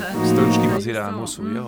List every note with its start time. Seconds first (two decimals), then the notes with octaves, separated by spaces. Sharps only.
0.12 A2 F3 A#3 D#4 F#4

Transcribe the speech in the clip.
Ta, toks troškimas yra mūsų, mm jo.